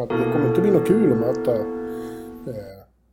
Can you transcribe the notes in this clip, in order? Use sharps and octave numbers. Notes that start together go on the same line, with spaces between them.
B2 A#3 E4 A4